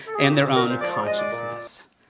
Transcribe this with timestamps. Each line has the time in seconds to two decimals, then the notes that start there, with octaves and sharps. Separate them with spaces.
0.07 A4
0.15 G#4
0.23 G4
0.30 A#2 F#4
0.43 G4
0.56 A#2 A#4
0.69 C5
0.81 F3 D5
0.94 D5
1.06 G#3 D#5
1.18 D5
1.31 A#2